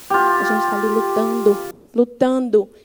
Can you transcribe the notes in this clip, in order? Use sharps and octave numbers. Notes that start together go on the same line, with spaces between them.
F4 G4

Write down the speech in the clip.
A gente está ali lutando, lutando.